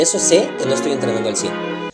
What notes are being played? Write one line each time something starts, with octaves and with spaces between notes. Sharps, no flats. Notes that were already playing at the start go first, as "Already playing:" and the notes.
Already playing: G#4 B4
D#3 F#3 B3 D#4
F#3 A#3 C#4 F4
G#3 C#4 F4 F#4 A#4
F3 G#3 D#4 G#4 B4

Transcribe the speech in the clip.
eso sé que no estoy entrenando al 100.